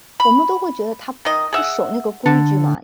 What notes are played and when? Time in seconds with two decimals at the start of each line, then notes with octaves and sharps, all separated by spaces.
0.20 B5
1.25 D#3 D#5
1.53 G#4 E5 F#5
2.26 D3 A4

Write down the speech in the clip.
我们都会觉得他不守那个规矩嘛。